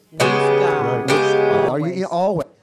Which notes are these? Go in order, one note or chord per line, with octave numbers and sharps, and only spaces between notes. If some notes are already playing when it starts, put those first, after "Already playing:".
C#3 G#3 B3 G4
C#3 G#3 B3 G4